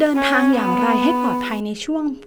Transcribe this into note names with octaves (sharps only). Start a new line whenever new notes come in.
C#4
B3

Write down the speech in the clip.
เดินทางอย่างไรให้ปลอดภัยในช่วง